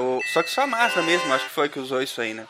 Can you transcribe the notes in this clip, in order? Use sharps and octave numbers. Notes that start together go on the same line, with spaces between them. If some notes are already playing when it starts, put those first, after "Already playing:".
A#6 B6 E7
D4 G4 C5 F#6 E7 F7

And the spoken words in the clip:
O... Só que só a Mazda mesmo, acho que foi que usou isso aí, né?